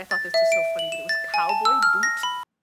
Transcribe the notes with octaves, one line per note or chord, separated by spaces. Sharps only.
A6
E5
D7
F#7
E7
A6
G#5
A5
E6
F6
A#6
B5